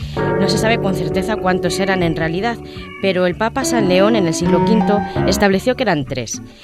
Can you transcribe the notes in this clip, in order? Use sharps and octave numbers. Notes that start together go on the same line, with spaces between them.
G1 D3 F#3 A#3 F#4
E4
C#3
E4
F#3
G5
C#2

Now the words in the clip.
No se sabe con certeza cuántos eran en realidad, pero el Papa San León en el siglo V estableció que eran tres.